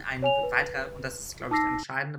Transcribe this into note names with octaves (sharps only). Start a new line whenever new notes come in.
C#5 G#5 F7
B4
D#4 A5 D6 E6 A#6 C7